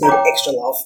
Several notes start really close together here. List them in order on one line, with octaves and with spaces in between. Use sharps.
A#5 C#5 D6 G5